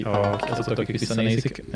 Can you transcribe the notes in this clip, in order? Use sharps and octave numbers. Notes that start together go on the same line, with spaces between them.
D3
F4
E4
D#4
F4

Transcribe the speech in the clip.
a, azok, akik visszanézik,